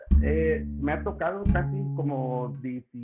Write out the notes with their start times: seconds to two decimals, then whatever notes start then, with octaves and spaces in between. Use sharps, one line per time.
0.11 D2
1.45 C#3 C#4